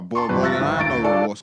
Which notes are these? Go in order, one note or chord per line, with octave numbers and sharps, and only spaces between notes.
A5 C6 C#6
G#1 F2 G3 B4
E5 E6 F#6 A6 A#6
G#1 E3
D2 C#6 A6 D7
D4 F4 A4 D5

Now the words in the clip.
more than I know what's